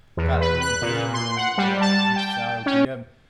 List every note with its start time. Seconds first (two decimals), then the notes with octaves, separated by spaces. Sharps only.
0.17 E2
0.41 B4
0.61 F#6
0.82 A#2
1.14 C6
1.37 F#5
1.58 G3
1.81 A5
2.16 G5
2.66 C#4